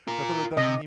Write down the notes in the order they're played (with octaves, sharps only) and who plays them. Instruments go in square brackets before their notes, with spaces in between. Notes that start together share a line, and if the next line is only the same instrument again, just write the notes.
[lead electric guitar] F4 A#4
[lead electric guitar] C3 [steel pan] D#5